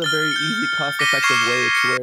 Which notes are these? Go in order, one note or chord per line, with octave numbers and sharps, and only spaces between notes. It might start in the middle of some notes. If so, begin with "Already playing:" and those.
F6 A6 G7
G6 C#7
D6 A#6 B6 C#7 D#7 G7
C#6 F6 G#6 C7 D#7 E7
C#7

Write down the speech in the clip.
a very easy, cost effective way to where